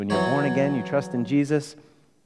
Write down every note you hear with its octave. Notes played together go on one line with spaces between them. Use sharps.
E3 F#3 C#5